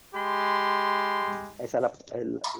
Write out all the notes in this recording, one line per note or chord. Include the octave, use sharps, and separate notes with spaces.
G#3 G4 B5 C6